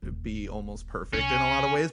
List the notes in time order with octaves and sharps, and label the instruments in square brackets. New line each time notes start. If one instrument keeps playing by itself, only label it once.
[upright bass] D#1 A#1
[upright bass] C2 F3 [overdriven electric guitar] C#4